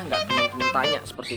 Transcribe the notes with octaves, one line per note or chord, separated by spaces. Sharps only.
D#5
C5
D5
C5
D5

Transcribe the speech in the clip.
nggak teman-teman tanya seperti